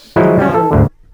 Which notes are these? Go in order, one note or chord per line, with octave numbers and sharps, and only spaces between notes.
D#3 F3 F#3 G#3 D#4 E4
G3 C#4
A4
G#1 D2 D3